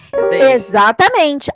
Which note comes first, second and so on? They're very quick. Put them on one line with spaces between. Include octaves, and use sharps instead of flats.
C#5 A#4 G4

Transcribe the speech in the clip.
Exatamente.